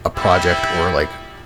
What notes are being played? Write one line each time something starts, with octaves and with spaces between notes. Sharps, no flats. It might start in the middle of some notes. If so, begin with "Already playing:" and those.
G3 E4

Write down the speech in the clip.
a project or like